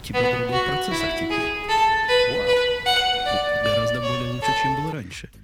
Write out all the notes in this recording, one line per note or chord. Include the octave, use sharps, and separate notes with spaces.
B3
F#4
E4
G#4
A4
B4
B4
F#5
D5
D5
C#5
A4